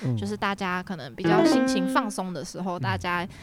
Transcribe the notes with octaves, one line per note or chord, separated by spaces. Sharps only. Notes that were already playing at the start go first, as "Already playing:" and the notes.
E3
F#4
E4
D#4
C4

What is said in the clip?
就是大家可能比较心情放松的时候，大家